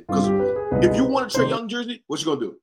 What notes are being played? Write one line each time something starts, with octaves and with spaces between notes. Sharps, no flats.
G2 D3 G3 C4 F4
G4
B4
G#4
C2 B2 G#3 B3 D#4 B4
C3 D#3 C5